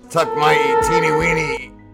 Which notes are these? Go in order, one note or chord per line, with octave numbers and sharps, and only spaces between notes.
A4 A#4